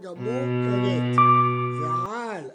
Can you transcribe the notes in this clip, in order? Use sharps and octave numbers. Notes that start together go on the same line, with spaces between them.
B2
D6